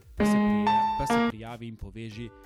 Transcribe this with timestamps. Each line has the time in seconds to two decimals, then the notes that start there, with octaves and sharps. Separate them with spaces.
0.20 G#3
0.67 A5
1.10 A#3